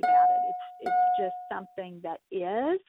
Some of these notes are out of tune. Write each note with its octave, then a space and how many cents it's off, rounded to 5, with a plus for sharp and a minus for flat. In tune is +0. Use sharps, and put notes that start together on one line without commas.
F#5 -35
F#5 -35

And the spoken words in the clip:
about it. It's it's just something that is